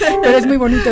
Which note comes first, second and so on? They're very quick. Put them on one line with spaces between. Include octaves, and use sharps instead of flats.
G5 G4 G#4